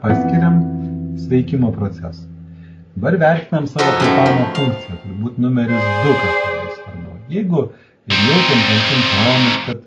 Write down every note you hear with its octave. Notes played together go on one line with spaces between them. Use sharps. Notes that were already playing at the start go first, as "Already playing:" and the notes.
F2 E3 B3
F3 D#4 F4 F#4 A4 B4
F#2 D#3 A3
F3
F5
G#4 C5 D5
C4 D#4